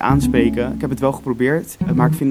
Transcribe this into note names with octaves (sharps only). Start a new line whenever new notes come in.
C#2 C#3 C#4
B3
A3 C#4
F#3
E3
D#3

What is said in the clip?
aanspreken. Ik heb het wel geprobeerd, maar ik vind